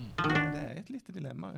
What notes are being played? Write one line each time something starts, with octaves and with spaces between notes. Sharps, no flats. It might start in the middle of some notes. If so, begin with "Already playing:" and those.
F3
D#3
F#4
D4